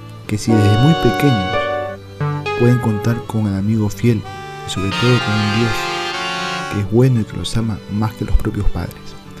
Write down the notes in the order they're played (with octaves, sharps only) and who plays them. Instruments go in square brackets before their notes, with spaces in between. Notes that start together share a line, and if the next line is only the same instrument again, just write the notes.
[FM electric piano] D4 F#4 A#4 [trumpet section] C#5 F#5
[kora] D5
[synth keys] D3
G#4
[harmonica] G4
E4 D#6
[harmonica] D#3 A#5 D#6 [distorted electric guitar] F3
[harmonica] F4 G4 G#4
C#4 F#4 G5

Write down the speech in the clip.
que si desde muy pequeños pueden contar con un amigo fiel y sobre todo con un Dios que es bueno y que los ama más que los propios padres.